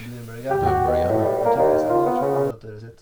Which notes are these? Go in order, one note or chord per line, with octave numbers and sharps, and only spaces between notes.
G4
F#4
B2
A2
G3
A#3
D#2
F4
B3
C#3
C#3